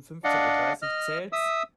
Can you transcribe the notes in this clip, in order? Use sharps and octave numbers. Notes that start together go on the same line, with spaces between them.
D4 D5 D#5 F5 F#5
D#5 F6
E5 D#6 E6